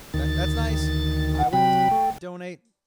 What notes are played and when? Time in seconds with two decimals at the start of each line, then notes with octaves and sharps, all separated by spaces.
0.14 D2 D#3 A6
1.39 F#5
1.53 C3 F#3 G5 B5
1.91 A3